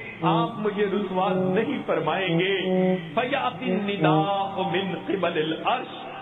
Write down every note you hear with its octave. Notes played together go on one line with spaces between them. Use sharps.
E3
G#3
F#3
E3
F#3
F#3
D#3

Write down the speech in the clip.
آپ مجھے رسوا نہیں فرمائیں گے۔ فیات النداء من قبل العرش۔